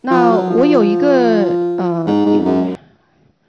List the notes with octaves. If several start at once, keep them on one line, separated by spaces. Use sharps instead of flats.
F3
F#3
F3
G#2
G#2
F2
F#2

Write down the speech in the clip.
那我有一个呃，